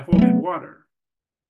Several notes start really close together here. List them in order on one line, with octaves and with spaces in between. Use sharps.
F#3 G3 A3 B3